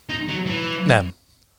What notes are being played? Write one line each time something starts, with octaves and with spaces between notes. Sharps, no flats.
D#4
F#3
E3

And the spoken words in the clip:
Nem.